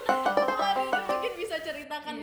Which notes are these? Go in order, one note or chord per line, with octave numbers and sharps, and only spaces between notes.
C4 F#5
G3 F#5
D5
C4
C5
G3 E5
C4
G3 F#5
C4 D5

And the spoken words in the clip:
Mungkin bisa ceritakan Iya.